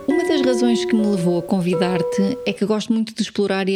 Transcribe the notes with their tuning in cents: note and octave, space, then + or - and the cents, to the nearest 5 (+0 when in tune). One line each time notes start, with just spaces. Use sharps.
F4 +45
C#5 +45
B4 -15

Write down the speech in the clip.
Uma das razões que me levou a convidar-te é que gosto muito de explorar e